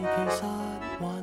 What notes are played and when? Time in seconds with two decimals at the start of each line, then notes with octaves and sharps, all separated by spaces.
0.03 D#4 F#4 D#5
0.26 F#4 G#4 A4 C5 D5 D#5
0.39 F#3
0.60 F#3
0.81 D2 E4 E5 A5 E6